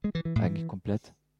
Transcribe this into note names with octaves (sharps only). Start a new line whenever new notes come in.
G#3
E3
E3
A2
E3